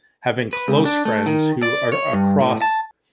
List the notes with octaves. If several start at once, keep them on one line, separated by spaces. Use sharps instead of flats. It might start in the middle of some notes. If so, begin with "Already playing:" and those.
B4
C#2
D4
A3
D#3
D5
C#5
G2
A2
A5